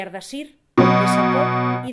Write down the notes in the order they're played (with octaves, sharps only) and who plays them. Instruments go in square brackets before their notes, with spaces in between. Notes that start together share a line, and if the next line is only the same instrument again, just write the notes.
[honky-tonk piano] B2 F#3